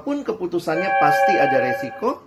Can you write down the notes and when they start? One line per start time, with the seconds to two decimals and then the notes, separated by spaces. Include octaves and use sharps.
0.73 C#5 G5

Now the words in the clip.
pun keputusannya pasti ada resiko